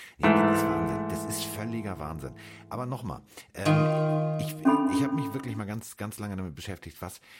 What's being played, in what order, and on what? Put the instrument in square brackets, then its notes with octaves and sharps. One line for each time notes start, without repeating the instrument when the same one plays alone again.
[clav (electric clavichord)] G#2 E3 A3
[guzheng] D#3 F4
[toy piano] C#4 D4 A4 B5